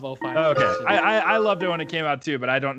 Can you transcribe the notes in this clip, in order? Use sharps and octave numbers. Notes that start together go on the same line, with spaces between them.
E4
A4 C5
E4
A4 C5
E4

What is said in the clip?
love 05. Oh, okay, I, I I loved it when it came out too, but I don't